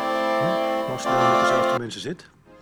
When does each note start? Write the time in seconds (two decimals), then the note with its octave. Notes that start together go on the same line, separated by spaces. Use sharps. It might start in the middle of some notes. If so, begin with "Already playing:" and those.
Already playing: A3 C4 E4 D5
1.04 A3 C4 F4 D5
1.20 D5
1.34 D5
1.43 F5
1.48 E5